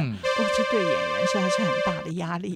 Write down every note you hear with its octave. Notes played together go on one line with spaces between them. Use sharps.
C5 D5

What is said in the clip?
嗯，不过这对演员是还是很大的压力。